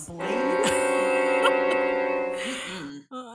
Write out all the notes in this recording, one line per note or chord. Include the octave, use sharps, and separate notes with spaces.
G2 F#3 C#4 C5